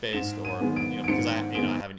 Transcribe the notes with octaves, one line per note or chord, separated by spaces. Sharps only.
G#2 E7
D#7
D#3 G#3 B3
D7
D7
G#2 C#7
D#3 G#3 B3 D7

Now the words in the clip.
based or, you know, because I, you know, I haven't